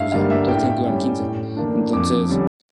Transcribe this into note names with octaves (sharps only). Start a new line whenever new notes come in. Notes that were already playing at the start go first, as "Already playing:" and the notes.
Already playing: G2 E5 F5
D3 G3 A#3 F5
E5
A2 G5
G3 C#4
A2
E3 A#3 D4
F2 D6
D3 G3 C#4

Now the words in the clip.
O sea, no todos tienen que durar 15. Entonces,